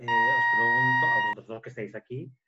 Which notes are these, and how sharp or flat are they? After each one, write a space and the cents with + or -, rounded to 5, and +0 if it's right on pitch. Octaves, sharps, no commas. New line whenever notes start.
A#5 +20